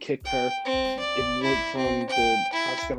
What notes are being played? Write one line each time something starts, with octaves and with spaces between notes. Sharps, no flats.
G5
C4
D5
E4
C4
G5
E4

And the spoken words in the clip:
kicked her. It went from the Asuka